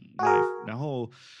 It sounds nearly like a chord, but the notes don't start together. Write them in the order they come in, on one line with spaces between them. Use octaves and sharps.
F#4 G#4 A#4